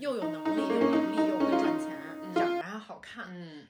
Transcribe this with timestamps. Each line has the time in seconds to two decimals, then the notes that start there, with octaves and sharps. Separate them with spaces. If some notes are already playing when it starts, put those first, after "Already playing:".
0.22 D#4
0.45 D#4
0.57 C#4
0.70 A#3
0.81 C#4
0.93 D#4
1.17 D#4
1.40 C#4
1.52 F4
1.64 D#4
2.36 F4